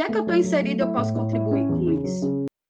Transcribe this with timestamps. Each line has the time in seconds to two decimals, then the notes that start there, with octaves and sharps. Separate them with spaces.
0.09 A3
0.27 F#3
0.44 F#3
0.62 A3
0.81 E4
0.97 A2
1.15 A2
1.33 E4
1.51 C#4
1.69 E2
1.87 C#3
2.04 F#3
2.22 C#3